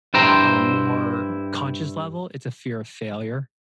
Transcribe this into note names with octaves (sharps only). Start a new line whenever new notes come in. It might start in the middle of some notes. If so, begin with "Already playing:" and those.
G2 E4 C5 G5 A#5